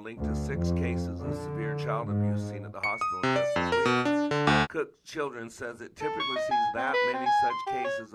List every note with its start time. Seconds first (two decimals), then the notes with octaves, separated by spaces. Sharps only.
0.16 D2
0.56 F2
1.22 D3
2.06 G#2
2.83 C#7
3.01 D#6
3.23 C3
3.36 D5
3.56 F2
3.72 A#4
3.85 B2
4.05 D4
4.31 D3
4.47 D2
6.01 A4
6.20 C#6
6.35 D#5
6.51 G#5
6.77 C4
6.93 B4
7.13 C4
7.26 G#5
7.50 C6
7.67 G4
7.84 C#5